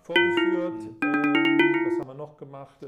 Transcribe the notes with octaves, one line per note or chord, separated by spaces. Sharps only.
F4
E4
D4
D4
D4
E4
E4
F4
E4